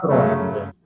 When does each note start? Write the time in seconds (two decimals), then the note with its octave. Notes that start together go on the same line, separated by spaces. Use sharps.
0.08 F#2 C#3 F#3 A3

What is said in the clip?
들어가는 건데,